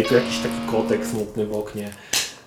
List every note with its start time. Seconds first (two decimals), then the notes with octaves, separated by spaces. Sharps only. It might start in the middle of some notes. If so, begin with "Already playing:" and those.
0.06 A#3 C#5